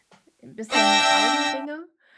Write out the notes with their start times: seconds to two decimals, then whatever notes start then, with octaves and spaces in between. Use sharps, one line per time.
0.71 D4 E5 G5 E6 A#6